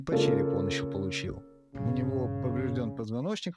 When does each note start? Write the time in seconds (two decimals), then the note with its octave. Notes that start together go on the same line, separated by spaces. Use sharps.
0.11 C#3 A#3 C#4 F4 A4
1.75 A#1 G2 C#3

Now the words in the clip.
по черепу он еще получил. У него поврежден позвоночник